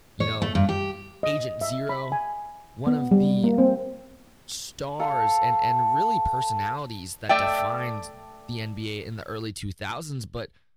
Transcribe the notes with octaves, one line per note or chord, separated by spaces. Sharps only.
C#5
A3
G2
G4
D#5
E5
B5
G#5
B3
G3
A#3
C4
A4 F5
A3 D5 E5 G5